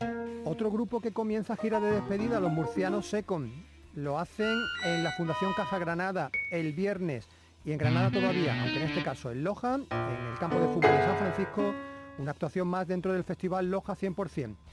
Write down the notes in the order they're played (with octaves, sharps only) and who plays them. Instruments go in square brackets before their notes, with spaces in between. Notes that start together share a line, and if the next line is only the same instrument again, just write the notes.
[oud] A#3
[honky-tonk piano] D#5
A#5
B2
G4
C2
D4
F5
A#4
D3
F4
[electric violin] F6 F#6
F#5 B6
D#5 B5
[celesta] C#7
[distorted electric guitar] B2
B3
D3
B2
D#4
D3
[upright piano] A#1
D3 B3
G1 G#4 E5 F#5 C7
C#4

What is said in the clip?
Otro grupo que comienza gira de despedida, los murcianos Secon. Lo hacen en la Fundación Caja Granada el viernes y en Granada todavía, aunque en este caso en Loja, en el campo de fútbol de San Francisco, una actuación más dentro del Festival Loja 100%,